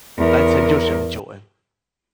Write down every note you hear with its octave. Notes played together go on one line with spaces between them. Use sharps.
E2 A#4